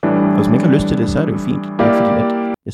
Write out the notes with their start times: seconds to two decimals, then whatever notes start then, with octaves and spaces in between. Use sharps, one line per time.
0.03 A2 E3 G3 D4
1.79 A#3 E4 G4 D5 F5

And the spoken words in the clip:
Og hvis man ikke har lyst til det, så er det jo fint. Det er jo ikke fordi, at jeg